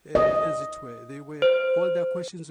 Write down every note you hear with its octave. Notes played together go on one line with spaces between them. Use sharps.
D#5
C5